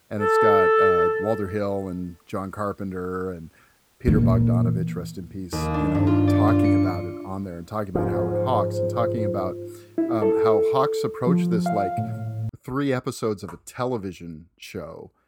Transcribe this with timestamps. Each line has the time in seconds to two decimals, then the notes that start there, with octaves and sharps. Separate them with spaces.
0.17 A4
4.08 A#2 E3
5.52 D#2
5.74 D4
5.95 G2
6.07 F4
6.27 D5
6.48 F4
6.64 C#7
7.95 G#2 F3
9.98 E4
10.22 A4
11.27 F3
11.66 F5
11.98 A2